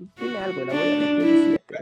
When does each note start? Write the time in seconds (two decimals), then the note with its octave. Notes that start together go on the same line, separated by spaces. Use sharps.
0.19 F#4
0.71 D4
1.22 E4